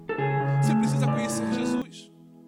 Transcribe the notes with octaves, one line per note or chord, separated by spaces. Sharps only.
A4
C#3 G#4
C#3
A3
C#3
A2 D5
A2
B3